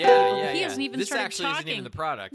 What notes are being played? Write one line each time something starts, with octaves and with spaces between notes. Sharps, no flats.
G4 B4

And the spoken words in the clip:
yeah, people. yeah, He yeah. hasn't even this started actually talking. isn't even the product.